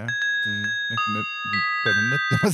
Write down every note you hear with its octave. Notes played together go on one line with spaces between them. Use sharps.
G#6
G#6
G#6
D#6
B6
G6